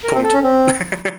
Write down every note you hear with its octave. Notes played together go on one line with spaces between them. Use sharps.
A#4
C4
A4
C#4
C4